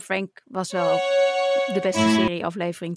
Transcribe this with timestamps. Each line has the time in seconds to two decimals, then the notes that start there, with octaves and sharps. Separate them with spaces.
0.75 C#5 F#5
1.95 A2 E4 G#6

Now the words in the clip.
Frank was wel de beste serieaflevering